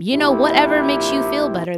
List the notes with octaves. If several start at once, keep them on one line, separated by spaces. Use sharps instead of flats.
A#1 C3 E4 G4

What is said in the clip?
You know, whatever makes you feel better.